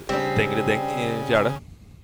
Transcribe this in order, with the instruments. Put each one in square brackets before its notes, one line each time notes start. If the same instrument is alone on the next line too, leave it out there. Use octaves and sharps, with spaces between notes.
[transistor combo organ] C#3 [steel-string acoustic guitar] G3 D4 [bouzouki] C4